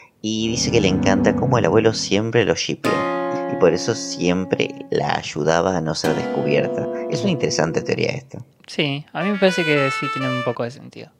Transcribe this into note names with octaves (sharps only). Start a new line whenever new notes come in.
D#2 G#2 G3 A#3 B3 C#4
F3 C#4 F4 D#5
G#3 A#3 B3 C#4 E4 F4
D5
C#4
B4
A4
A4
D5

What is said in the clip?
y dice que le encanta cómo el abuelo siempre lo shipeó, y por eso siempre la ayudaba a no ser descubierta. Es una interesante teoría esta. Sí, a mí me parece que sí tiene un poco de sentido.